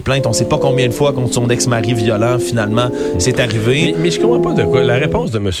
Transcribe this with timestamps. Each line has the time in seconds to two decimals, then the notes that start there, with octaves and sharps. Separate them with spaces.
0.14 D3 F3 A3 D4 C5
0.55 B4
0.94 D3 G#3 C4 A4
1.34 F4
1.74 C3 F3 B3 F4
2.15 F4
2.54 C3 F3 B3 D4 G#4
2.96 A4
3.34 G#2 E3 B3 A4
3.75 G#4
4.16 E2 C3 E3 F4
4.55 G#4
4.95 E2 C3 E3 B4